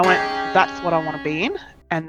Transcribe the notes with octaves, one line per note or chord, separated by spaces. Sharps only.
C#4 D#4 G4 G#4 G5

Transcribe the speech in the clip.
I went, that's what I want to be in. And